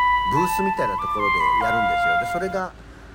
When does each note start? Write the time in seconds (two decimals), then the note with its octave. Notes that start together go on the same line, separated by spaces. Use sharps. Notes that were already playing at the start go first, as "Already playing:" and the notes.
Already playing: B5
0.35 A5
0.77 B5
0.99 D6
1.19 C6
1.40 B5
1.61 F5